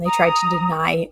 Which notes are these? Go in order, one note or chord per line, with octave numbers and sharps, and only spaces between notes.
A#5 D#6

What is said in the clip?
they tried to deny